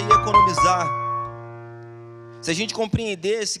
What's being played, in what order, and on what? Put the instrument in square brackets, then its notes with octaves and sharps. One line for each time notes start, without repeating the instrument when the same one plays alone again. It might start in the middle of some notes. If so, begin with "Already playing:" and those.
Already playing: [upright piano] A#2
[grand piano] D6
C6
C#6